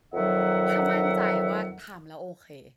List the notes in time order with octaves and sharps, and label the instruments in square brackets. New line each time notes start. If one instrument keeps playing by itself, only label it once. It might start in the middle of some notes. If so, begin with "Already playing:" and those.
[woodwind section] F2 D#3 F#3 E5 F#5